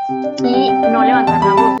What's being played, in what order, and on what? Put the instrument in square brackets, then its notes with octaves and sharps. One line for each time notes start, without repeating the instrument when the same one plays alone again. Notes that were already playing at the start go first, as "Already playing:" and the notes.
Already playing: [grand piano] G5
C3
D4
C3
F#5
G3 G5
C3 G5
D4 G5
C4 G5
C3 G5
E2 A5
G3 B5
C4 A5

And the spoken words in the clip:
y no levantar la voz.